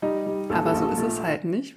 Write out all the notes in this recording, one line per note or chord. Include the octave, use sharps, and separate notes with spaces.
G3 D#4
G3
A#1 A4
A4
A#1
A4
A3 F4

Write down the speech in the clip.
Aber so ist es halt nicht.